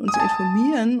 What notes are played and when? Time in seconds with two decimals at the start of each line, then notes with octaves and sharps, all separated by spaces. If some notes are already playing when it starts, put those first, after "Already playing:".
0.08 D#6
0.14 G#5
0.20 A5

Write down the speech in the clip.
uns informieren,